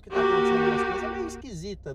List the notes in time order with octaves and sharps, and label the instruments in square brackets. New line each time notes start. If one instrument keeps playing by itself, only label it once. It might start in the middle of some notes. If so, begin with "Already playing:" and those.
[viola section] A#3 F#4 G4